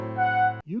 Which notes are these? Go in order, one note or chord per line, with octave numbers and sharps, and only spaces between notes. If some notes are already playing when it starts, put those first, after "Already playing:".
Already playing: A2 F#3 C4
F#5